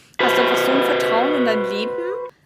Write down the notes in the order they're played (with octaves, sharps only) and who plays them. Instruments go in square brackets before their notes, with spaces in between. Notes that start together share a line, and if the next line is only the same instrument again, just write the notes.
[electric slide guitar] F#4 B4 C5